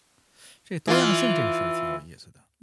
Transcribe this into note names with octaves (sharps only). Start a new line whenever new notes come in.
E3 F4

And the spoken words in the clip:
这多样性这个事儿挺有意思的。